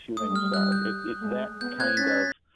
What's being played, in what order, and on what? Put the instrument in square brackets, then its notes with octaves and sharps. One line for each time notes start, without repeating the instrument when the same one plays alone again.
[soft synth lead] A3 [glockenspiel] D#6
[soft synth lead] G3
[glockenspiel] F6
[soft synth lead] G3
[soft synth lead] G3 [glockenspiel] F#6
[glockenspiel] G6
[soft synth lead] A3
G#3
[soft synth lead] B3 [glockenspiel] G6
[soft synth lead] C4 [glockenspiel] F#6 G#6
[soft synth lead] C#4 [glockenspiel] A6 B6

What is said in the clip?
shooting star. It, it's that kind of.